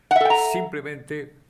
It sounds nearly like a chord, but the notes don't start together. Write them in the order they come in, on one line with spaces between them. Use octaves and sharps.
F#5 E5 A4 G5 A#5